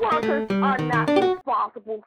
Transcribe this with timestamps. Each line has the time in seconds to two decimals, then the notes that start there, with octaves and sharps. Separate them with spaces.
0.12 A#3
0.23 A3
0.50 G3
0.79 D#3
0.93 D#3
1.08 D4
1.16 G4
1.22 F#4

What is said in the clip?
workers are not responsible